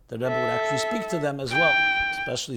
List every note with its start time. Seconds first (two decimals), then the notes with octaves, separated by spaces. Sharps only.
0.24 A4 E5
1.52 G5